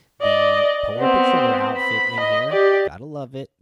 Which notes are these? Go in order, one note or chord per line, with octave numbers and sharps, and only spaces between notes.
D5 D#5
B3 C4
B5
D#5
G4 D5